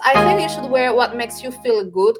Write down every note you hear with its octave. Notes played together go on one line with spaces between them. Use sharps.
D#2 G#3 F4 D#5 G#5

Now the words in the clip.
I think you should wear what makes you feel good.